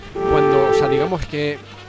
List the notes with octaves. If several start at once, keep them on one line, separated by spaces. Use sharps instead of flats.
G4 A4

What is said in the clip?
cuando, o sea, digamos que